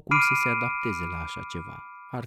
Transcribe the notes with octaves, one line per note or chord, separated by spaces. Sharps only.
B5 D6 F6 C7 D7 D#7